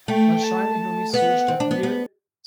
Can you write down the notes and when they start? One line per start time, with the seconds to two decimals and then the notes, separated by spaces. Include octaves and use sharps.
0.08 A3 G5
0.43 A5
1.13 B3 F#5
1.48 C4
1.60 D4
1.71 B3
1.83 B3